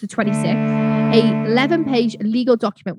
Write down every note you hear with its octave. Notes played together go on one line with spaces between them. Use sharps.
D3 A3